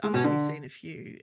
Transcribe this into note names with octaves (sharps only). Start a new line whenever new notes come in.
G#3
B2
D3